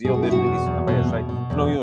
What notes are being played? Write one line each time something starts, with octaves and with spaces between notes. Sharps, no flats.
B2 G#4
F#4
B2 E4
F#4
E2
E2
B2
B2
B2
E2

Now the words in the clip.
e eu desde o início também achei que não iam